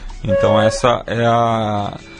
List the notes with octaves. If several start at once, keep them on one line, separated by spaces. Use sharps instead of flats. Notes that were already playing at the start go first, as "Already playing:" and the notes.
C#5